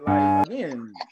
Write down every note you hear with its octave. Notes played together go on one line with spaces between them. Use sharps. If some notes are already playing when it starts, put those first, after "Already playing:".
G2 G#5